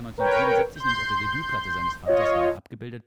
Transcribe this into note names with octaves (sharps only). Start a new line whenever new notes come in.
A#4 B4 C#5 G5
C6 G6
F4 C#5 D#5